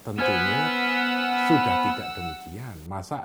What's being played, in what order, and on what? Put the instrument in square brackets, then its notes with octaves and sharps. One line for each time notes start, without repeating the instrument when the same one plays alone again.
[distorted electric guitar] B3 [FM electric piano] C5 G#5 F6 [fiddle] F#5 E6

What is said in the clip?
tentunya sudah tidak demikian. Masa